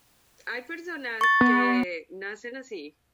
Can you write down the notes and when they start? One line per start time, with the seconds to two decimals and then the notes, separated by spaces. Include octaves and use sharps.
1.21 C#6 A6
1.41 B3